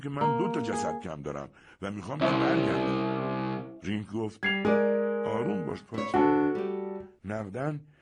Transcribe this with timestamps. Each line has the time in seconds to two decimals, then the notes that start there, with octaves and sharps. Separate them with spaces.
0.21 A#3
0.73 G#4
2.21 C2 C#4 E4 C5
4.43 G3 G#6 C7 F7
4.65 G#3 G#4 A#4 D5
5.94 E4 C#5
6.14 D2 D4 F#4 A4
6.55 G3 G4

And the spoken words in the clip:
که من دو تا جسد کم دارم و می‌خوام که برگردم. رینگ گفت آروم باش پاچوبی. نقداً